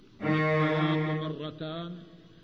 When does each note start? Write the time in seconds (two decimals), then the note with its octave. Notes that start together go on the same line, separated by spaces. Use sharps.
0.21 D#3